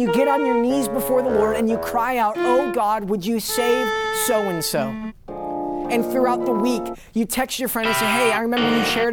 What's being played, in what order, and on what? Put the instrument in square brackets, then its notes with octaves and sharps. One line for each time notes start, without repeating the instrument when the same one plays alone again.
[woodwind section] A#4
C#3
D2
E2
[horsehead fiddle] F4
[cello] A4
A3
[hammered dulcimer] D3 F3 G#3 D4
A#2 D#3 F3
C#3 F3 E5 B5
A#3 A4
[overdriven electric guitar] G4 E5 [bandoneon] B5 F6
[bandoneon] G#2 D3 D#3 [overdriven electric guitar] A#3 F#4